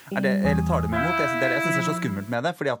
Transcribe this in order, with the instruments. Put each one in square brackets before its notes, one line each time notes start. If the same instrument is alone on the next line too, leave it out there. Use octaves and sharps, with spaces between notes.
[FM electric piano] G3
E2 G#5 D#6
[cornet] E4 [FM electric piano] F5 G6
[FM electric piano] F3